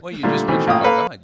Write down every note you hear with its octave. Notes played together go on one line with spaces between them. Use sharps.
A#2 D3 G3 A3
B2 D#3 E3 A3 C4
A1 A#2 F5 G5 D#6
A#3 A4 B4 F5